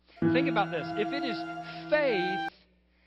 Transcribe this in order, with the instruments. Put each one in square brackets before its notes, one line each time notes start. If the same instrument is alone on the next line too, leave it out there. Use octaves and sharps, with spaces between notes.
[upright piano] E3 [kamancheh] F5
[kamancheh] G5